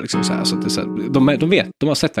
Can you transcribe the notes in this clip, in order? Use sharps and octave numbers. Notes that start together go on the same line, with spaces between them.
F#3 D#4 F#4 G#4 A4